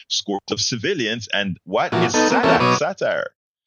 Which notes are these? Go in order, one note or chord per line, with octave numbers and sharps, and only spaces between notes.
A#2 E3 F3 F#4
B3 D#4 A4
A#3 C4
E2 A#3 C4 C#4 E4 A4
B2 F#3 B4 C#5 D6 D#6